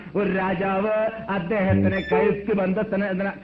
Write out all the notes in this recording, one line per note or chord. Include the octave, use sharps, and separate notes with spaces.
G2
A6
A4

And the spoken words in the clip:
ഒരു രാജാവ് അദ്ദേഹത്തിനെ കഴുത്ത് ബന്ധത്തിന്